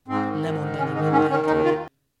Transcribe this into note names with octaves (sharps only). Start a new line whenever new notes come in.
G#2 C4
D#3
G#2
D#3
G#2 C#4
D#3 D#4
D#3 C#4
D#3 C#4
D#2 D#4
F4